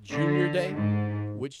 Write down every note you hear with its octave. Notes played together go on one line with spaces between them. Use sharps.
D3
G#2